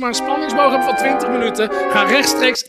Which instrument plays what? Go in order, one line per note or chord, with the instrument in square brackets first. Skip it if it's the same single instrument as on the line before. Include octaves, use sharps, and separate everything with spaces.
[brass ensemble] C4 D#4 G4
F2 E3 F4 G5
G3 B3 D4 F4 G4 G#4
C#4 F#4 G4 C5 C#5
D#4 G#4 A#4